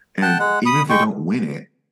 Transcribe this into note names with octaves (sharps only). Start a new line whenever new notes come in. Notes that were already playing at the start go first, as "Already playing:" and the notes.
F#5 G5 A5
G#3 F#5
B5 D#6
G#3 G5 C#6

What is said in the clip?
And even if they don't win it,